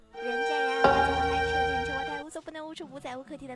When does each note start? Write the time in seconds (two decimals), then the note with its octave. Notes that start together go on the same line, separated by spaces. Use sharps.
0.15 A#4 G5
0.84 A1 D#2 C#4